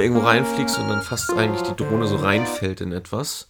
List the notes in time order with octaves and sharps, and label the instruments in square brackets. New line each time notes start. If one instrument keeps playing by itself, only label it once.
[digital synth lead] A#3 [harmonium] C#4 A#4
[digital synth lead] F6
[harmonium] F3 F#3 [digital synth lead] F4
[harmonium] A2 C5 [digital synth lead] D3
[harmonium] B3 D#4 F4 [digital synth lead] D5